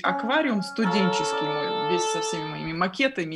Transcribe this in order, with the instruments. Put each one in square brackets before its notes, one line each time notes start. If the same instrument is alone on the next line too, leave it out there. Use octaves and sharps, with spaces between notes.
[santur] C#4
[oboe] A4 [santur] A#4 C#5 F5
[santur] D5